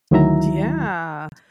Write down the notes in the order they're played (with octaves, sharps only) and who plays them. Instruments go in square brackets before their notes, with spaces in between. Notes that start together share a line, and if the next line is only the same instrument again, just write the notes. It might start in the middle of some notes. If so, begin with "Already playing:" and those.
[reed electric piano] D2 D#3 F#3 E4 E5 A#5